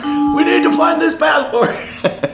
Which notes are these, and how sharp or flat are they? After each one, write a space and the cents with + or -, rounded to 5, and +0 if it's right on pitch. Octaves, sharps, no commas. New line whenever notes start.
D4 +0 G#5 +5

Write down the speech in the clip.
we need to find this passport.